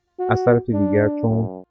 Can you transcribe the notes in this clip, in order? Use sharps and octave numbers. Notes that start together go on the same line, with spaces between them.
F#4
D4
F#2